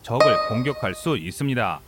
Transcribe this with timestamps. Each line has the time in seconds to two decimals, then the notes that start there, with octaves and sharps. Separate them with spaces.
0.20 D#5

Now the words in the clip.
적을 공격할 수 있습니다.